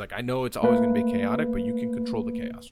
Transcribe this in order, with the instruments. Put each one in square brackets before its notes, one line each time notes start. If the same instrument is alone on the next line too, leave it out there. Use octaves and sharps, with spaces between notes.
[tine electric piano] A3 A#3 B4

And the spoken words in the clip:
Like I know it's always going to be chaotic, but you can control the chaos.